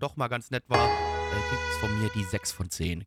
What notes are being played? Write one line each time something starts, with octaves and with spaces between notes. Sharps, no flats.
D#2 G#4 B4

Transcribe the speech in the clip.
doch mal ganz nett war, äh, kriegt es von mir die 6 von 10.